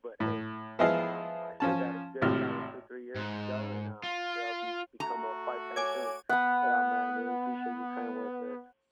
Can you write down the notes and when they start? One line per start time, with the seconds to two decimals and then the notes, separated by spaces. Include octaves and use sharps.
0.20 A2
0.79 F3 B3 E4 G#4 D#5 F5
1.60 F3 C#4 A5
2.22 G#1 A2 C3 F6
3.16 G#2
4.03 F4
5.00 A3 F#4 A#5
5.76 C#5 G#5 D6 G#6
6.29 B3 F#5 B5